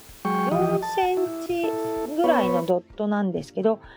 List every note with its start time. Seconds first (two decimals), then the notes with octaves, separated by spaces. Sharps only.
0.25 F#3 G#3 G5 C#6
0.52 E3 F3 G4 D#5
0.82 A5
1.17 E4
1.64 E4 A4
2.24 B3 B4 C#5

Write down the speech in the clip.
4センチ ぐらいのドットなんですけど